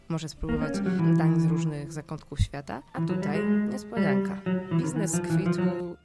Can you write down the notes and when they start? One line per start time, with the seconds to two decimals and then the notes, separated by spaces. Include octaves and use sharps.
0.49 A#3
0.61 C#4
0.74 G3
0.86 F#3
0.99 E3
2.97 E3
3.09 F#3
3.22 G3
3.35 G#3
3.97 G3
4.46 F#3
4.71 E3
4.83 D#3
4.96 E3
5.13 F3
5.30 E3
5.46 F3
5.58 F#3